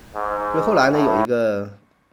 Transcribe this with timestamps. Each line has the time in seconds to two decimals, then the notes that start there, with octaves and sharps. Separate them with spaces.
0.15 G#2
0.93 A2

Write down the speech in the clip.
所以后来呢，有一个